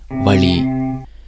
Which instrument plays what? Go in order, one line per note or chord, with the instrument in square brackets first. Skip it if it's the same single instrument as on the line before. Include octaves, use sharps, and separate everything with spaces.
[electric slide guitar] C3